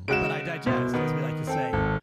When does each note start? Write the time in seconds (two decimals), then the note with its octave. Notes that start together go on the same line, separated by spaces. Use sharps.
0.08 C#3 G#3 F#4 D7 E7
0.66 C2 B2 C5
0.94 D#3 B3
1.47 C4 A4 G5
1.73 G#1 A4